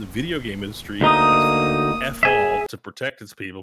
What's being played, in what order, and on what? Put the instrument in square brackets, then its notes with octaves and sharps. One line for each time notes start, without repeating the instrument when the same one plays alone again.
[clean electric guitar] D2 D#4 [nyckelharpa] A#3 D#6
[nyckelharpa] G#4 [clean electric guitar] E5 G#5